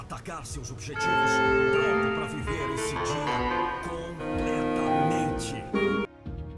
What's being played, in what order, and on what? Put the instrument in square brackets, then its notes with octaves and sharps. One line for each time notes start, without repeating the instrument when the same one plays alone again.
[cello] A2 C3 [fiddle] A4 [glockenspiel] F6 G#6 C#7
[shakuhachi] G4
[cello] A3 A#3 [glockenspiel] D#6 D7 F7
[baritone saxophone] G#3
E4
A3
F2
D4
B2
B2
F3
[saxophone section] D#3 F3 B3
[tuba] A1 [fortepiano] G5
[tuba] G3 [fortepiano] G#3 C#6 [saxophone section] A#4